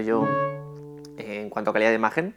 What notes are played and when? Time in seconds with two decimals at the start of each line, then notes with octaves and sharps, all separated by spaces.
0.11 C#3
0.21 D3 C#5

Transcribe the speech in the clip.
yo en cuanto a calidad de imagen.